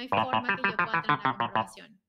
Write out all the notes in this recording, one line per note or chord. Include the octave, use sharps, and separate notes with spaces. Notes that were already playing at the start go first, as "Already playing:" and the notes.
G2
A2
A2
G3
G3
F3
E3
D3
C3
A#2
A2